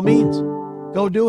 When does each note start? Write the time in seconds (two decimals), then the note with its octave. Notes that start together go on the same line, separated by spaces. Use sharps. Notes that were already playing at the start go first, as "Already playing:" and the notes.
0.05 D3 G3 D4 A4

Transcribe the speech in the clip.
means, go do